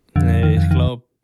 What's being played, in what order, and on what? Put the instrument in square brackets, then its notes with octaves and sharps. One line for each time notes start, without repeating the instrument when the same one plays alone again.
[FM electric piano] F2 [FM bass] D3
[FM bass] D#3
[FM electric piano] F2
[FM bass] D#3